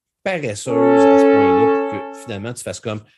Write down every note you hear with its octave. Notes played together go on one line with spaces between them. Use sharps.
C#4 A4